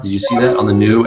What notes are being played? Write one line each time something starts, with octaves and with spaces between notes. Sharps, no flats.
C#5
C6
F#5
F#4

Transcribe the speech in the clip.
Did you see that on the new